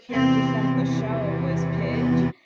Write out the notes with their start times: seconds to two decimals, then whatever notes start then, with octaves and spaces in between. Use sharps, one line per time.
0.12 E2 C3 E3 C4
1.91 B3